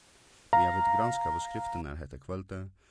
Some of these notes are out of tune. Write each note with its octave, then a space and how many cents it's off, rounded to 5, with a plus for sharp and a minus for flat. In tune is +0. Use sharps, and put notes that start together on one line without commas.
F5 +0 A#5 -5